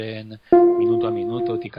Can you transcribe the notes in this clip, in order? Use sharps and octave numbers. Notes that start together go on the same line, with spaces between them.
F4